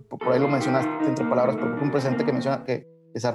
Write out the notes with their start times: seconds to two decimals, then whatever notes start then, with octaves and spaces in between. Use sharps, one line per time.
0.21 D#2 A4
0.41 D#3 F4
0.60 D#3 G4
0.80 D#3 F4
1.00 D#3 D#4
1.19 D#2 A#3
1.38 D#2 A3
1.58 D#3 A#3
1.77 D#2 D4
1.97 D#2 C4
2.12 A#3
2.17 D#2
2.26 C4
2.36 D#2